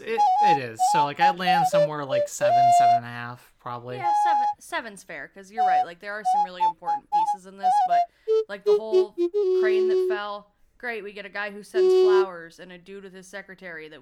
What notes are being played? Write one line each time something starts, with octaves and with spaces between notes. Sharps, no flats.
G#5
F#5
G#5
F#5
G#5
A5
G#5
F#5
G#5
F#5
D5
D5
D5
F5
G#5
F#5
F#5
G#5
A5
G#5
G#5
A5
G#5
F#5
G#5
F#5
F5
A4
G#4
F#4
F4
G#4
F#4
F#4